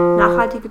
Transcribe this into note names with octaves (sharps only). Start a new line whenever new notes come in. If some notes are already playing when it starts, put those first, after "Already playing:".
Already playing: F3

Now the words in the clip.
nachhaltige